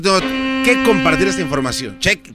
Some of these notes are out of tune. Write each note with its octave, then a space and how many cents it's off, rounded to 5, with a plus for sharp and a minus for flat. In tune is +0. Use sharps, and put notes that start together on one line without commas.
C4 +20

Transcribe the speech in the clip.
tengo que compartir esta información. Check.